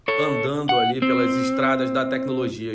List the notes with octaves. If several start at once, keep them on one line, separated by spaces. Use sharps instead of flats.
A4 C#5
F#5
C4